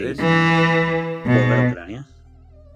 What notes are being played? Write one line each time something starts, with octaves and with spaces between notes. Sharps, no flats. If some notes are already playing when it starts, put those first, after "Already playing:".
E3
B2